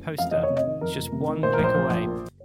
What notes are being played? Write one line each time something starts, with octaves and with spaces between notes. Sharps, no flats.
F2 F5
F1 D#5
C#5
C3
D#5
D#3
F2 A#4
F1
C3
D#3
A#2 C5
A#4
A#1
C5
F3
A#1
A#2